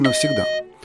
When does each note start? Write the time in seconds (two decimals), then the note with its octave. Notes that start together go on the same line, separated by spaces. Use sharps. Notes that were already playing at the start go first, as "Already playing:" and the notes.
0.05 D#5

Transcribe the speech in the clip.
навсегда.